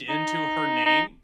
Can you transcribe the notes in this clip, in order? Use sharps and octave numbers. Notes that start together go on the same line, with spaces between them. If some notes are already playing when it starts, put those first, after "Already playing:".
D#4
D#4